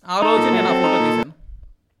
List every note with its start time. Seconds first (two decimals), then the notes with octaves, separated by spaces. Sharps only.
0.22 D#4 A4
0.37 A#2
0.53 F#3
0.69 C4
0.84 D#4
1.00 A#2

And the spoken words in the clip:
ఆ రోజు నేను ఆ ఫోటో తీశాను.